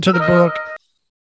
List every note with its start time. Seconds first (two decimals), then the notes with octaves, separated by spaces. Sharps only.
0.07 E6
0.14 A#4
0.20 D#5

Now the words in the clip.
to the book